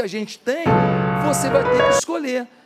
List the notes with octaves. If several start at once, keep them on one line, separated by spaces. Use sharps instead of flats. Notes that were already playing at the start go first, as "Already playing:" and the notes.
C#2 B2 F#3 A4
A#4
B4
C#5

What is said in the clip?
a gente tem, você vai ter que escolher